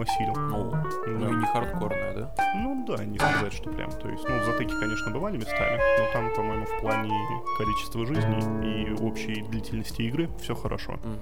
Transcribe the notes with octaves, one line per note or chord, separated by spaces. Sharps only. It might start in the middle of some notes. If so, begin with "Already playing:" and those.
G5
D3
A#2
D#3
F#4
A4
C2
D#4
G#5
G3
F3
C#5
G5
G#1 C#3 D4 F#5
D#4
D5
F6
D5 E5 F5
C#5 G#5 C6
A4
C#4 G5 B5
A5 C6
C#6
A2 C#3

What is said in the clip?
осилил. О, ну Да. и не хардкорная, да? Ну да, не сказать, что прям. То есть, ну, затыки, конечно, бывали местами, но там, по-моему, в плане количества жизней и общей длительности игры все хорошо.